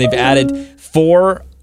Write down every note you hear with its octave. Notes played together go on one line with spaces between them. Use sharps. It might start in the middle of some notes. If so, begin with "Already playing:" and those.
D#5
F#4
C#4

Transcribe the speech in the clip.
They've added four